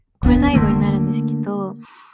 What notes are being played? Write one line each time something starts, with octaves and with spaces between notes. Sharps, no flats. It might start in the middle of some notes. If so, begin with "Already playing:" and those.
F1 D#2 B3 D4
D3 F3 A3 A#3